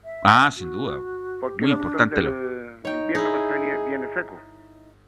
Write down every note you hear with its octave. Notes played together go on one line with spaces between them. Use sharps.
E5
F#4
G4
D4
G4
D#4 C#5 G5
D#4 E4 G#4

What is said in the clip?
Ah, sin duda. Muy importante. El invierno parece venir viene seco.